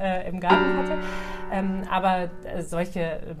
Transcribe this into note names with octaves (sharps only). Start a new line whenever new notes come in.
F#3 D4 G4 A#5 B5 F6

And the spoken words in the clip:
äh, im Garten hatte. Ähm, aber äh, solche